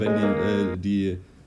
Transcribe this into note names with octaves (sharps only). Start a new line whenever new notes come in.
G#3
A#3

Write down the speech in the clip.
wenn die, äh, die